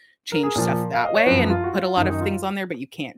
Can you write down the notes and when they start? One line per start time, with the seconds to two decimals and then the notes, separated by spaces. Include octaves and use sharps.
0.32 A#4
0.43 G#4
0.55 A#2 F3 A#4
0.94 F5
1.04 D#5
1.15 C#5
1.26 F#2 F3 B4
1.50 F4
1.64 F#4
1.74 F4
1.97 F#2 D#4
2.01 D#3
2.09 D#4
2.21 F4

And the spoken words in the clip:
change stuff that way and put a lot of things on there, but you can't